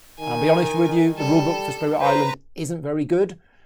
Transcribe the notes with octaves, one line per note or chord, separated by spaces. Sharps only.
D#3 G#5
G3 A4
B4 C5 A#5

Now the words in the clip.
And I'll be honest with you, the rulebook for Spirit Island isn't very good.